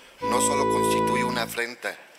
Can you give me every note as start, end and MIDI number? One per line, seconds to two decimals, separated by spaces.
0.22 1.54 33
0.22 1.48 71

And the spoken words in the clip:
no solo constituye una afrenta,